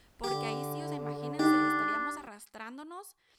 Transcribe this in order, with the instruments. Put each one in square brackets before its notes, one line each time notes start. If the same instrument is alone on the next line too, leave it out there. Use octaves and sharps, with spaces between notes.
[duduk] D3 [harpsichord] G4
[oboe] D4 [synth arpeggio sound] D#4 [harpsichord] G4